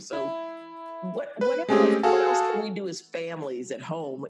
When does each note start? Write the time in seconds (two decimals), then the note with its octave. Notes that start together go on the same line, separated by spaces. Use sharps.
0.13 E4
1.41 B4
1.68 G#3 A3 C4 C#4 G4 G#4
2.03 F#4 G#4 A4 F5 G#5 A5